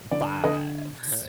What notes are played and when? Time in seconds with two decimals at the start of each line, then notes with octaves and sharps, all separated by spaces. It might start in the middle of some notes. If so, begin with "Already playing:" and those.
0.11 D3 D5
0.44 D3 D#5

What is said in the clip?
vibes.